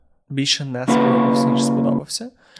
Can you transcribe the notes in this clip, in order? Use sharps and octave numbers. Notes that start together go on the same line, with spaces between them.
C#3 A#3 E4 B4 F#5